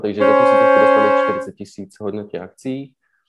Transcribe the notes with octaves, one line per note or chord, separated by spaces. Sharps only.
C#4 C5